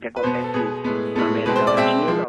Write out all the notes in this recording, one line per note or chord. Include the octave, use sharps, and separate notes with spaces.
B4
B2 B3 C5
B4
A4
B2 B3 G#4
A2 G#3 B3
A2 G#3 B3 A4
B2 G#3 C4 B4
C5
D5
B2 G#3 C4 E5
F3 G#3